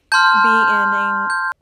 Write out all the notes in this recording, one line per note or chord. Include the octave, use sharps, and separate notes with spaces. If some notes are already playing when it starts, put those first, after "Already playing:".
A5 C6 F6 G6
G6